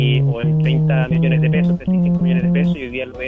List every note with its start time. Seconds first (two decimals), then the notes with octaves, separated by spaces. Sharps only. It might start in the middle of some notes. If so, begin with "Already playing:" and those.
Already playing: C#3
0.43 D#3
1.10 E3
1.33 D#3
1.55 F3
1.87 F#3
1.98 F3
2.21 F3
2.43 F3